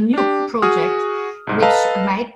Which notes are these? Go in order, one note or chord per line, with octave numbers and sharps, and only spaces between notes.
D4 G4
F#4 G#4 D#6 F6
C2 G#2
A4 B4 D#5 F5 A5 A#5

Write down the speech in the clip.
new project which might